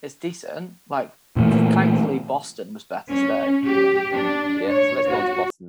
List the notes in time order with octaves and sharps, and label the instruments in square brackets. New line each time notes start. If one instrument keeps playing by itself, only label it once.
[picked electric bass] A#2 E3 A3
[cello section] C#4
G4
D4
C#5
F#4